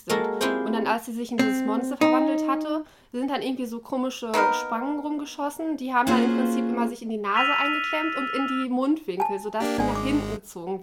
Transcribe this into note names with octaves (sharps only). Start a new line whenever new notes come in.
G#3 A#3 F#4 A4 A#4
C4 E4 F4 G4 G#4 C5
C4
D#4
A#3 B3 D#4 A#4
A#3 C#4 F4 F#4 G#4 C5
E6 F6 A6 B6 D#7 F7
G#5 A5
A#3 D4 G4
G#1 G#3 D4 D5 G#5
D6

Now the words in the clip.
sind. Und dann, als sie sich in dieses Monster verwandelt hatte, sind dann irgendwie so komische Spangen rumgeschossen. Die haben dann im Prinzip immer sich in die Nase eingeklemmt und in die Mundwinkel, sodass die nach hinten gezogen